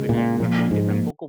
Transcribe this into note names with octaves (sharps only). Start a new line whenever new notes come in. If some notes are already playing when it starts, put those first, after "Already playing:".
Already playing: C#3 G#3
A#2
A#2 F3
G#2
A#3